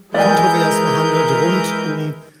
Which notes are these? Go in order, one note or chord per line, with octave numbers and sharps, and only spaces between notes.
E3 G#3 A#4 D5 D#5 G#5 G6